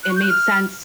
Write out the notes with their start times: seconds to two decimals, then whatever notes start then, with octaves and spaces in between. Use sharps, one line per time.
0.03 F#6
0.10 C#6
0.16 G6
0.22 F#6
0.29 F6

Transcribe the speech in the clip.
it made sense